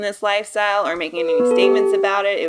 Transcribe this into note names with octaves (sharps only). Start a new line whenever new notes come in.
B4
B4
B3
A4
G4